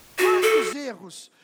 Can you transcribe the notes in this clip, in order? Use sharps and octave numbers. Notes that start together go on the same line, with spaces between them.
F#4
A4